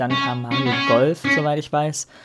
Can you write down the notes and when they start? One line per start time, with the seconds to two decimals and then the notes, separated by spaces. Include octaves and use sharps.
0.11 C#4
0.52 C#4
0.66 B3
0.72 C#4
1.25 C#4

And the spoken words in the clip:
Dann kam Mario Golf, soweit ich weiß.